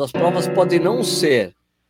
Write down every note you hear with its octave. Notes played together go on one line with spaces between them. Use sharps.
D3 F3 F#3 B3 C4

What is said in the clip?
As provas podem não ser